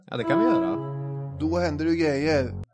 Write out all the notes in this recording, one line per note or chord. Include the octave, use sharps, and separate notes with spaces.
E4
C#3
F2
F#1